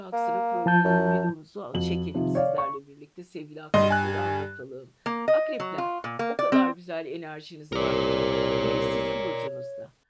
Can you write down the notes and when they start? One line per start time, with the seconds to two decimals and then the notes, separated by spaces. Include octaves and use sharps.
0.13 A#3
0.66 F3 A5 G6
0.85 F#2
1.74 F2 F#4 F#7
2.14 C3 D#3 F3
2.35 C#5 D5 F5
2.58 C#6
3.74 G2 G3 D#5 C6
3.91 G#5 F#6
5.06 A#3
5.28 D#5
5.60 F#3
5.78 F4
6.04 A#2
6.19 A#3
6.39 D5
6.52 C4
7.73 C2 A#4 C#5 D5